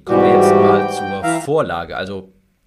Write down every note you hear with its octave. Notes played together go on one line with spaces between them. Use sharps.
G#2 E3 G3 F#4 G4
G5
E3 E5 F5 A#5